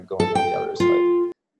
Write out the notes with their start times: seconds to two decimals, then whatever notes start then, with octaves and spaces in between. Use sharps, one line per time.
0.20 A4
0.35 G5
0.80 F4